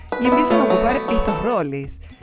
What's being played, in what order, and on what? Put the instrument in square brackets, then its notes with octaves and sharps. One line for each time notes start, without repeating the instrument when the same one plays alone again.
[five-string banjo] B4
[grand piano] B3
[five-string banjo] E4
[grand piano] A3 [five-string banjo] C#4
[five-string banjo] F#3
B3
F#3
A4